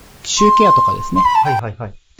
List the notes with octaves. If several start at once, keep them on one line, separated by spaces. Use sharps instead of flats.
C6
C6
B5
A5
G5